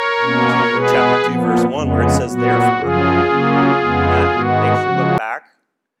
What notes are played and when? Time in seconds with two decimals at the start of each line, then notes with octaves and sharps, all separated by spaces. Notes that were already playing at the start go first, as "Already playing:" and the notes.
Already playing: A#4 C#5
0.20 B2 A#3 C#4
0.72 B2 G#3 B3 G#4 B4
1.23 A#2 F3 B3
1.75 F2 C#3 G#3 B3
2.27 A#2 F#3 B3 F#4
2.78 F#2 C#3 F3 F4 G#4
3.29 C#3 F#3 A#3 C#4
3.81 F2 C#3 G#3 B3
4.33 G#2 D#3 G#3 B3 F#4
4.84 C#3 F3 G#3